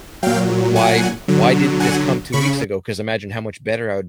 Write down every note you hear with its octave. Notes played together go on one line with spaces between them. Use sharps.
A#2 F#3 F5 G5
F#5 G#5
D3 F#3
F#5 G#5
C#3 B5 C#6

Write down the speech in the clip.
why why didn't this come two weeks ago because imagine how much better i would